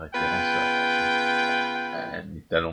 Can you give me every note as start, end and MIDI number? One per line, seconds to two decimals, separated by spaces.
0.15 2.18 49
0.15 2.18 59
0.15 2.18 65
0.15 2.18 71
0.15 2.18 79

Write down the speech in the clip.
référence à, à un étalon